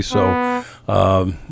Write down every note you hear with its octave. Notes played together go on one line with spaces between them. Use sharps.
B3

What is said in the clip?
So, um,